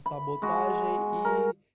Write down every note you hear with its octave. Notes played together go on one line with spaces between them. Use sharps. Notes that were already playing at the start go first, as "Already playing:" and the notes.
B5
G#3 F#4
A#4